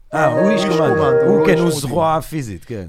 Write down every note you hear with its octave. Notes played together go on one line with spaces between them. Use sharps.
D#3 D#5
C#5
D#3 D#5
C#5
D#2 A#4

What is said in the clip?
אה, הוא איש איש קומנדו. הוא הוא לא כן, הוא. זרוע פיזית, כן.